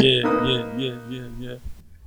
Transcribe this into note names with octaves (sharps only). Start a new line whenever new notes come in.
A#3 D#4 B4 D#6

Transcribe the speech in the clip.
Yeah, yeah, yeah, yeah, yeah.